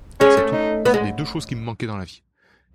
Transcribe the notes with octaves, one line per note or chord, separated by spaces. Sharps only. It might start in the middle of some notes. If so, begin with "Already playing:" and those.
G#3 C#4
A3
D#4
B3
G#3